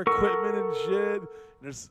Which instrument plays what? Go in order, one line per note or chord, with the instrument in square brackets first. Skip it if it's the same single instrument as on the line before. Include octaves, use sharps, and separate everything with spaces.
[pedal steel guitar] A4 A#4 F#5 C#6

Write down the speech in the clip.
equipment and shit. And there's